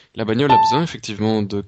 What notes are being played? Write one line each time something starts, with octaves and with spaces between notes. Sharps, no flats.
A5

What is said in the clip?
La bagnole a besoin effectivement de